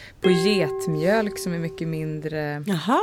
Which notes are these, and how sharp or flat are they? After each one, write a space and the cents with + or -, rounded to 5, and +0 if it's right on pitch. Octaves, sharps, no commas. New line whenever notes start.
G4 -30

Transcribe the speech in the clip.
på getmjölk som är mycket mindre Jaha.